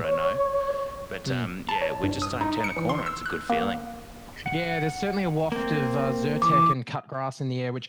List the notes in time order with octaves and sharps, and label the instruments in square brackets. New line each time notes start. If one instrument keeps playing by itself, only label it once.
[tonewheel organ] C#5
[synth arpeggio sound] A5
C#5
G2
D#6
D#4
C#7
E3
C6
E6
F#6
A#3
[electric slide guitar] F#5
A#3 C4
[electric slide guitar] E3 [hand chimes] D6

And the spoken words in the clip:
Mm. I know, but mm. um, yeah, we're just starting to turn the corner. It's a good feeling. Yeah, there's certainly a waft of uh, Zyrtec and cut grass in the air, which